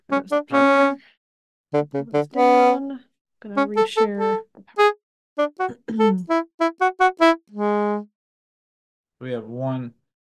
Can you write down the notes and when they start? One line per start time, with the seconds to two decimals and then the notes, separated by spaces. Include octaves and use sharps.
0.11 C#4
0.32 D4
0.52 C#4
1.74 D3
1.94 C#3
2.14 D3
2.35 B3
3.57 C#4
3.77 A4
3.97 A4
4.17 A4
4.78 G#4
5.38 D4
5.59 F#4
5.99 A4
6.30 E4
6.61 E4
6.81 F#4
7.00 F#4
7.21 E4
7.52 G#3